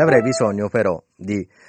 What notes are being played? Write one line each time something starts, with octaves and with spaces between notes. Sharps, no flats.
D#5
G4
E5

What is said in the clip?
Avrei bisogno però di